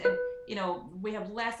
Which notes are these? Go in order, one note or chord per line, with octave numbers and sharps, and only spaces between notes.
B4